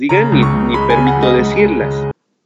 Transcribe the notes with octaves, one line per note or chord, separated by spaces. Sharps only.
C#3 A#5
C#2
C#6
C#2
G#3 B5
G#5
C#3
F#5
C#2
D#5
C#2
G#3
C#3